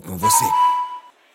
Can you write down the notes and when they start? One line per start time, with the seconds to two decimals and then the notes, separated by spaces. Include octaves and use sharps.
0.23 B5
0.32 A#5
0.42 A5
0.51 B5